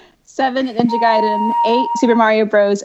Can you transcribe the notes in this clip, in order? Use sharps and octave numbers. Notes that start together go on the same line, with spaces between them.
A#5